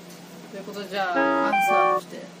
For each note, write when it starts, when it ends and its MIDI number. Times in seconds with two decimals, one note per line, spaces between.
1.16 1.52 61
1.16 1.48 64
1.16 1.48 68
1.16 1.48 70
1.53 1.89 79
1.68 1.97 66
1.68 1.97 74